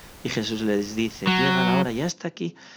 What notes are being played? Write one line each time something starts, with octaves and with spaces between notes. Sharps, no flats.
F#3